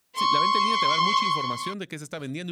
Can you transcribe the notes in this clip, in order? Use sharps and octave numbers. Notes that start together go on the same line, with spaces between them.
C6 C#6